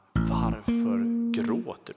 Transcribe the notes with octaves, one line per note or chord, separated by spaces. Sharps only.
A1
A#3